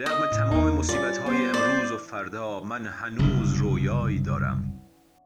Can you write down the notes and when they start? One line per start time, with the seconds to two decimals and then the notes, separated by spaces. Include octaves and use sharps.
0.06 D#5
0.32 A2
0.51 E2 A#3 D#4
0.89 G3 C#4 F4 D5
1.26 B3 C5
1.54 D5
3.19 F#1 C2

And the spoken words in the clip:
رغم تمام مصیبت های امروز و فردا من هنوز رویایی دارم.